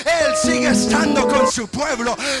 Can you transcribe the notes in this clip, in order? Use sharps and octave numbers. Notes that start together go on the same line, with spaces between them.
D#5
B3
G#3
A3
D4
B4
C5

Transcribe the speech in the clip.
Él sigue estando con su pueblo.